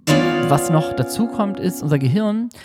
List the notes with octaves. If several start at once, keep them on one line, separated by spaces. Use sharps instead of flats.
B3 C#4 F4 C#5 D5 F5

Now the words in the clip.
was noch dazu kommt, ist, unser Gehirn